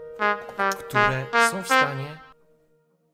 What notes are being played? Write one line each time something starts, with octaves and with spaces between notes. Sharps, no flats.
G#3
G3
G#3
A#3
C4